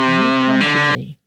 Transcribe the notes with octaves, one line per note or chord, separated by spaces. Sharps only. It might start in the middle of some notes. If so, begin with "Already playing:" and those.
Already playing: C3
D3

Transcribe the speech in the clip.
You come to me.